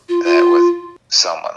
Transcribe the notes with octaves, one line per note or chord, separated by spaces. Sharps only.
F4
F4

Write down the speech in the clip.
that with someone.